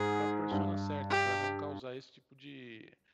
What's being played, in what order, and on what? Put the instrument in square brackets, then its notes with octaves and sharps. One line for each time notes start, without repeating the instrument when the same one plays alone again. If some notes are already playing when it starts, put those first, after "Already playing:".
Already playing: [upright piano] G#2 [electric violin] G#4
[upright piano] G2
[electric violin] G4